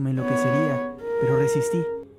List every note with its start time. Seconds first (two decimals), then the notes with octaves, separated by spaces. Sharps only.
0.19 B3 C#5
1.03 A#4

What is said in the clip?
me enloquecería, pero resistí.